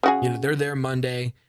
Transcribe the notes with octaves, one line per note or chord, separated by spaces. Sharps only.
C#3 F#4 G#4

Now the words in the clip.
You know, they're there Monday.